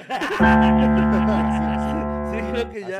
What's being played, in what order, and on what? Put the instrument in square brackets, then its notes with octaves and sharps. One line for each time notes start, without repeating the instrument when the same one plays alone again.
[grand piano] D2 A5 G6